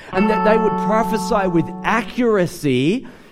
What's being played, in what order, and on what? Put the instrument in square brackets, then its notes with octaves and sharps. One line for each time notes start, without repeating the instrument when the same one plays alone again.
[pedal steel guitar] F#3 A4